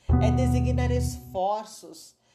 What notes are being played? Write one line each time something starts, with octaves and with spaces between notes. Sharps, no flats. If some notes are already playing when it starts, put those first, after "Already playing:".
D#2 B2 B3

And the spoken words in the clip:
é designar esforços